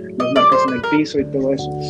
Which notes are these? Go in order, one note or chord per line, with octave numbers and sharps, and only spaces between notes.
D#5
D5
C5
B4
A#4